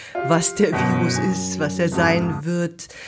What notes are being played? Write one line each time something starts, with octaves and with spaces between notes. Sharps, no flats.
F4 G4
G1 F#2 B2
G#5
C2 F2 G#2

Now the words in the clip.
was der Virus ist, was er sein wird,